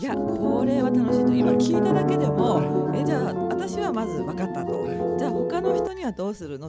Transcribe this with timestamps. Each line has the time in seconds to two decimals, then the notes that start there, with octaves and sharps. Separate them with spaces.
0.10 G#3 C#4 F4
0.26 A2
0.43 G#3 C#4 F4
0.59 B2
0.75 G#3 B3
0.91 B2
1.08 G#3 B3
1.24 B2
1.40 G#3 B3
1.56 B2
1.72 G#3 B3
1.90 D3
2.06 F#3 A3
2.22 D3
2.38 F#3 A3
2.55 D3
2.71 F#3 A3
2.88 D3
3.03 F#3 A3
3.20 F#3
3.36 A3 F4
3.52 F#3
3.69 A3 F4
3.86 F#3
4.01 A3 F4
4.18 F#3
4.34 A3 F4
4.50 F3
4.67 A3 F4 G#4 B4
4.82 F3
4.99 A3 F4 G#4 B4
5.16 F3
5.31 A3 F4 G#4 B4
5.48 F3
5.64 A3 F4 G#4 B4